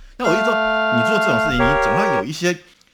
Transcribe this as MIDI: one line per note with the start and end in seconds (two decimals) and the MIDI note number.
0.25 1.49 57
0.25 1.94 77
1.59 2.19 67
1.59 2.19 70
1.59 2.19 73